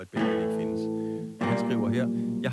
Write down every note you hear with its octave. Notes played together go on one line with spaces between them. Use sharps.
A2 E3 A3
B1 A#2 G3 A#3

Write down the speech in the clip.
at Belgien ikke findes. Og han skriver her, jeg